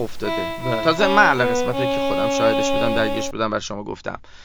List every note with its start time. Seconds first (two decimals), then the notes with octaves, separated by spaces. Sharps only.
0.25 E4
0.63 E4
0.99 C#4
1.37 B3
1.74 C#4